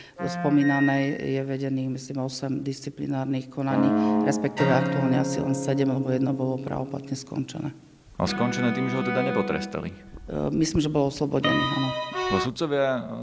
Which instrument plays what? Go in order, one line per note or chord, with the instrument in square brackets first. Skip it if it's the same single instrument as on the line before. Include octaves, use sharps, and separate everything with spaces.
[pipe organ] F3
A#6
[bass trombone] G#2 [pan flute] A3
[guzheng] C#3 F3 D#4 A#5 B5
[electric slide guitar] G3 E4 F#4 [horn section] B3
[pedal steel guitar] D#5 [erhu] B5
[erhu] F#4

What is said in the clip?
spomínanej je vedených, myslím, 8 disciplinárnych konaní, respektíve aktuálne asi len 7, lebo jedno bolo pravoplatne skončené. A skončené tým, že ho teda nepotrestali. E, myslím, že bol oslobodený, áno. Vo sudcovia